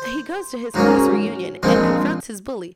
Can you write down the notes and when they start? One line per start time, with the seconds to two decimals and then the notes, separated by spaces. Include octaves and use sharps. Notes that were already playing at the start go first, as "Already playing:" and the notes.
Already playing: C5
0.74 G#2 F#3 A#3 C#4
1.63 A#1 A#2 G#3 C4